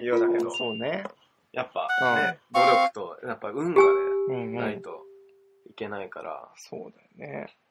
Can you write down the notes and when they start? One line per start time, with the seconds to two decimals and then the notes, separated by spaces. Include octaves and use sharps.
0.13 F4
0.54 F7
1.89 F#5
2.55 C4 F5 C#6
3.76 G4 G#5 E6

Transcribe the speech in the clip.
言うだけどそうね。やっぱね、努力とやっぱ運がね、うんうん。ないといけないからそうだよね。